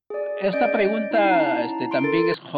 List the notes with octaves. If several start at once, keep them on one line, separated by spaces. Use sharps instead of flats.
G#4 D5
C#4 D5 D#5 G6 D7
D#4 E4 F#5 C7
C#4 E4 A5 A#5
C6 D7
A4 A#4 A6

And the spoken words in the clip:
Esta pregunta este, también es,